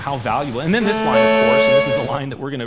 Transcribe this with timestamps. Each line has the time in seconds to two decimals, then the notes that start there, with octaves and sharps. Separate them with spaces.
0.81 A3
1.14 C#5